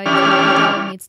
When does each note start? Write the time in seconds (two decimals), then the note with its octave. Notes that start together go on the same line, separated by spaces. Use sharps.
0.06 E3 C#4 D4 G4 F6